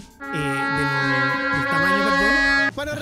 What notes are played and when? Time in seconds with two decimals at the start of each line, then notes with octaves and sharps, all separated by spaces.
0.21 C#4 G#4
0.57 A4
0.94 C5
1.65 C#4 C#5
2.36 D#5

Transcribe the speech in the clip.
eh, del, del tamaño, perdón, para Ajá.